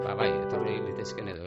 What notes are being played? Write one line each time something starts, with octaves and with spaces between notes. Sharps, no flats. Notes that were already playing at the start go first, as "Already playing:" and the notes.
Already playing: C3 G4 B4
G3 G4 B4
C3 F#4 A4
G3
C3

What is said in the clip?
Ba, bai, etorri litezken edo